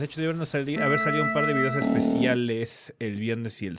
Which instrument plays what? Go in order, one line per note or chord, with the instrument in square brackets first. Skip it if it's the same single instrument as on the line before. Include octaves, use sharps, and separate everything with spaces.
[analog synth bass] A3 [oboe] E5
[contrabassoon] D#1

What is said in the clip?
De hecho, debieron salir- haber salido un par de videos especiales el viernes y el